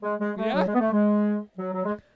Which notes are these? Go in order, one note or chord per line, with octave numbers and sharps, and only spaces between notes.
G#3
G#3
A3
F#3
G#3
B3
A3
G#3
F#3
F#3
G#3